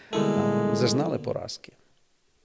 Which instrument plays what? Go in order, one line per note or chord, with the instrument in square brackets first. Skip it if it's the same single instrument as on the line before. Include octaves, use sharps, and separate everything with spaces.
[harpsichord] B2 D3 A#3 [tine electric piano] G3 E4 A4 [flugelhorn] G#3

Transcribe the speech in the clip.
е, зазнали поразки.